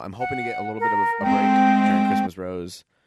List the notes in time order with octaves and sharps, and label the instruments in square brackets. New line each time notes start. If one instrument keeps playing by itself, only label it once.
[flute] F#5
A#4
[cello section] G#3 A3 C4 [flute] G5